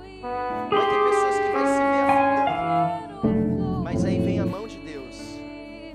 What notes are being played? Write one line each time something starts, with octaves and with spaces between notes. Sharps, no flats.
B3
G4 G#4 C6
G4
C#4
G#5 C6
E3 F5
F1 B1 A3 D4
F#1 F2 A2